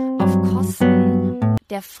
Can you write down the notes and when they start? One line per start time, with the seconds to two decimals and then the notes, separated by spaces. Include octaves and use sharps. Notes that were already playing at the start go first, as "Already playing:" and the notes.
Already playing: C4
0.20 G2 F#3
0.80 G2 F#3 B3
1.42 A2